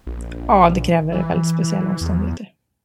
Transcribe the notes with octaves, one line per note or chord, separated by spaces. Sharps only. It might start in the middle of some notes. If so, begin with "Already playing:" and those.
A#1
E3
E2